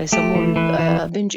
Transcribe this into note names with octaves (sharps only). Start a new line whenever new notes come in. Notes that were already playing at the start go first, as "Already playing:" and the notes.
A3 G4
E3
E3 B4
E3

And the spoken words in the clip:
يسموه ال binge